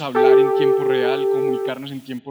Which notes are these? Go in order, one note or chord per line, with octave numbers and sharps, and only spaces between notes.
G4 A4